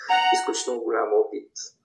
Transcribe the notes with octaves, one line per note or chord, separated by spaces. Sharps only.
F#5 A#5